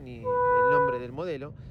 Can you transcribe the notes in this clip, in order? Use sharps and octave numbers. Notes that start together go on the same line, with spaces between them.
B4